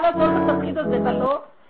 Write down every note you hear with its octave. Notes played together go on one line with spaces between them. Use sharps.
F#2 D3 F#3 E4
F#2 E3 G#3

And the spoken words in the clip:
לעשות את התפקיד הזה, ולא